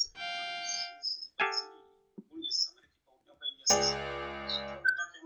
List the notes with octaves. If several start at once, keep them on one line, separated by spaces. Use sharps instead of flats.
F5 G5
G4 A4 F5 F#5 G#5
C#2 G#4 D5 G5 F7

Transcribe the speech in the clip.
z piłkarzami z, z Brazylii, ogólnie z Ameryki Południowej jest trochę tak, ja